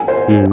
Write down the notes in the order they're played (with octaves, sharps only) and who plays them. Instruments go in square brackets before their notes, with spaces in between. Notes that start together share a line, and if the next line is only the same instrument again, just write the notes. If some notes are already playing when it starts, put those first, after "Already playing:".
Already playing: [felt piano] G#5
C5